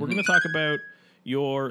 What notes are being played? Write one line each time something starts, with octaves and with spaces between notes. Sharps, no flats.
D7
D#7
F#6
G6
G#6